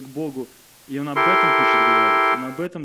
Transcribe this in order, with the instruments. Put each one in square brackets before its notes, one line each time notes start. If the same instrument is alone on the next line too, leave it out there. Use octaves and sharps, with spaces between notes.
[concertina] E4 G4 A4 A#4 C6